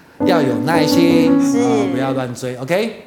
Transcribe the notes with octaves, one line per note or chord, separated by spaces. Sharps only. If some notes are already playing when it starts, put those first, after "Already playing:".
B3 D4
B3 D4
C#4
B3
C#4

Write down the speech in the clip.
要有耐心，是、哦，不要乱追，OK？